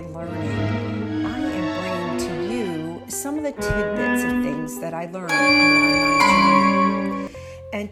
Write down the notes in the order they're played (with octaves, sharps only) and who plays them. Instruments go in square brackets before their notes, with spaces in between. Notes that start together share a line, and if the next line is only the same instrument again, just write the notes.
[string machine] G#2 G#3 A#3 A#4 E5
D#4 F#5 G#6
C#5 E5 A5 A#5 C#6
B3 F4
G5 B5
[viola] G#3
B3
[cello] D4 [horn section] C#5 [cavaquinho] G#5 [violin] D7
[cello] G3 C#4 [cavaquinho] B5 C6